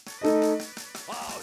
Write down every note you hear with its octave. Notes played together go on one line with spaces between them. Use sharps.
A3 D#4 A4 D#5